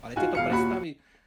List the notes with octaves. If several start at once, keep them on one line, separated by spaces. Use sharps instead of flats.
D#4 F4 F#4 G#5
E1 F5 C#7
D#2 A#2 F#4 B5 C#7